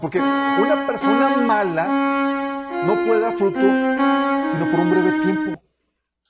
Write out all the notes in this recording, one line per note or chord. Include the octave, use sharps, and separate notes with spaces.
C#4
C#4
C#4
F4
C4
C#4
D#4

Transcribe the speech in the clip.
Porque una persona mala no puede dar fruto sino por un breve tiempo.